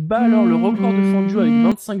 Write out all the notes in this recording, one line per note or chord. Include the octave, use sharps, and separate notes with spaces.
A#3
G3
A#3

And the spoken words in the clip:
bat alors le record de Fangio avec 25